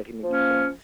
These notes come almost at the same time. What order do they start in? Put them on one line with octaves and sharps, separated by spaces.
F3 A#3 C#4